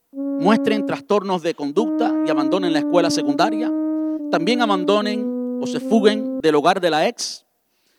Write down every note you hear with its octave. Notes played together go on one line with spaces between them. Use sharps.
C#4
D#4
D4
D#4
D4
B3
C4